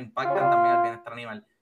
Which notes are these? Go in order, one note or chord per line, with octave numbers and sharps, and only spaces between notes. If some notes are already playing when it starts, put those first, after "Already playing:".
F4
C#4
G3
F4